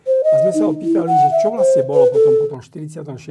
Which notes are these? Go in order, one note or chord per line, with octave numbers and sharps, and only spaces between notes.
C5
D#5
D#4
E4
F#5
E5
C5
B4
A4